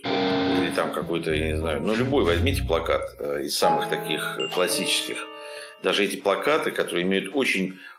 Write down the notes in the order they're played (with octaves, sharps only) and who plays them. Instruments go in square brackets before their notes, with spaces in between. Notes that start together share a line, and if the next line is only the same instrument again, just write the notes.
[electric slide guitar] A3 C#4 A#4 F5 G5
[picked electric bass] E3
E1
A#3
A3
B2
E1
F2
B1
[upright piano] E3 G#3 A3 [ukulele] G#5
[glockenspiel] F7
[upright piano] D#4 A4 D5